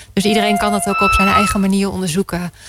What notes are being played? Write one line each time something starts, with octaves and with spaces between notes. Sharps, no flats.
F5
E6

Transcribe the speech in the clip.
Dus iedereen kan dat ook op zijn eigen manier onderzoeken.